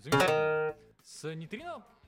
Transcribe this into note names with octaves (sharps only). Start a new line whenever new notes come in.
C#3
F#3
D#3